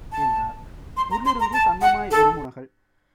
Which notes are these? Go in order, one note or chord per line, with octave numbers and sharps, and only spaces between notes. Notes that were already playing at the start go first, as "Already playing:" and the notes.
A5
C6
A#5
C6
A#5
A5
F#5
A4